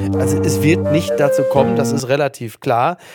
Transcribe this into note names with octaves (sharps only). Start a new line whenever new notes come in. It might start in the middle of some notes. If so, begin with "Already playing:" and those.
Already playing: G2
A#4
D5
A#4
C5
A#2 A#4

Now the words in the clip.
Also es wird nicht dazu kommen, das ist relativ klar,